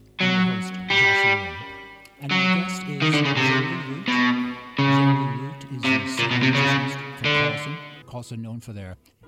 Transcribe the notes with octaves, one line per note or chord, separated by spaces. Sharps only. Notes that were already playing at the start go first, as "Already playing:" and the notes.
F#3
G3
F#3
D#3
D3
C#3
C3
B2
C#3
C3
A#2
B2
C3
C#3
D3